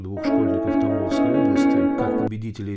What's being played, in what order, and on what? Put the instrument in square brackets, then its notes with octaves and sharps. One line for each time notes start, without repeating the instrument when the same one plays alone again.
[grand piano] D#4
[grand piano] C#4 [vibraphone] E4 A4 E5
[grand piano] C#4
D#4
[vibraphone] B3 E4 B4 D#5 [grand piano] C#4
[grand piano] C#4
C#4
C#4
[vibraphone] A3 C#4 E4 A4 [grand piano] B3